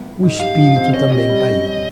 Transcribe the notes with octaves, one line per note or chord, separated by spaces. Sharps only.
G#2
G4 F5
F3
C4
C#4 D#5
G4 D#5
G3
G3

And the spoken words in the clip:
o espírito também caiu.